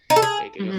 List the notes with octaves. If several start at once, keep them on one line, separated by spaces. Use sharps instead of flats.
D#4
A4
G#4